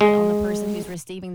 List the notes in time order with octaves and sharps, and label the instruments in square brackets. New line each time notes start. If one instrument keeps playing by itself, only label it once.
[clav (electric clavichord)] G#3